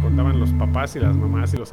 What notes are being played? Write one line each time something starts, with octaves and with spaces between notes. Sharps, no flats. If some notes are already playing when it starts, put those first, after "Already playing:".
Already playing: E2 D3
C#4
B3
F#2 C#3 C#4
C#4